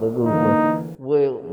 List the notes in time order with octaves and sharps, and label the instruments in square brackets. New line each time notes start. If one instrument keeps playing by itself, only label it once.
[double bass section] D3 E3 A#3 [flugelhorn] D#4